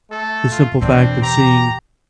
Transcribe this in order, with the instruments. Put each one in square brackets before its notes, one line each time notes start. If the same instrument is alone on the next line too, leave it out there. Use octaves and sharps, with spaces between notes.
[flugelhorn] A3 [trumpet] A4
[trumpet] F4
[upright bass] E2 B2 [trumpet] C4 [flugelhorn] D4
[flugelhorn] G4 [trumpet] A#5